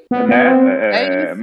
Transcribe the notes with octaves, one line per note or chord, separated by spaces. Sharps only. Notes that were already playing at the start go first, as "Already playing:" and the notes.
B3
B3
C4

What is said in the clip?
né? É isso.